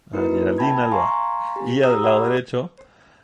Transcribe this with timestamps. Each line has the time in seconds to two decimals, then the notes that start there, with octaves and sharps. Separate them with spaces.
0.13 A#3 D#4 E4 F#4 A#4 B4
0.58 E5 G5 A5 B5 G#6
0.91 F5 G#5 A#5 C6 C#6
1.56 G4
1.82 G4 A#5 D#6 E6
2.04 G4 D5 F#5 B5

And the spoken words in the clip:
A Geraldine Alba. Y al lado derecho...